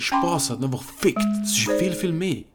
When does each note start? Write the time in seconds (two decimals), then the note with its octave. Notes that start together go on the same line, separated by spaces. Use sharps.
0.12 C#4 G5 A5 B5 C6 D6
1.16 G#3
1.66 D#4 G#4 C5 D5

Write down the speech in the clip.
Spass hat, einfach fickt. Das ist viel, viel mehr.